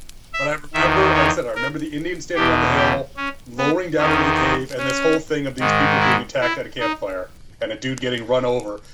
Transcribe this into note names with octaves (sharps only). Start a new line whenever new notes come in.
E5
E2 D#3 E5
C#5
A#4
E2 B2 G4
G4
C#4
B3
E2 D#3 C#4
C#4
G#2 D#3
E4
E4
D#4